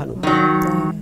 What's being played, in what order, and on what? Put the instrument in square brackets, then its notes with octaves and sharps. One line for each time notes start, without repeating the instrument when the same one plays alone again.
[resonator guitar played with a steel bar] D#3 F#3